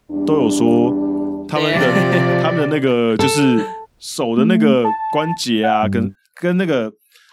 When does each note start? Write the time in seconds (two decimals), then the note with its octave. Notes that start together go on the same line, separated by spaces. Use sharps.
0.11 E2 G3 D4
1.73 C3 F3 D5
3.19 A4
4.37 A3
4.85 A5
5.63 F#5
5.83 G2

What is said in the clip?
都有说他们的他们的那个就是手的那个关节啊，跟跟那个